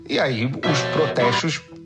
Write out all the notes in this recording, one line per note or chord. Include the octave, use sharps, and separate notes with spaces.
B2 F3 G4 C#5 E5
G3 B3 D5 E5 C6